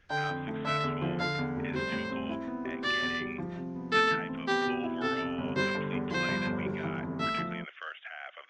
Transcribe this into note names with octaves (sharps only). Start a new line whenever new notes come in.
D3 G5
F2
A3
D3 E5
E2
F3
D3 F5
E2
F1
G3 C5
A2
C4
E4
B3
G4
B2 D5
E2
G3
F3
C3
B3
A3 A4
E3
C4
B3 G4
B2
E4
C3 A4
F2
G1
G3 C5
D3
E2
F3 C5
G2
G1
G3
E3
F2
A3 E5
F3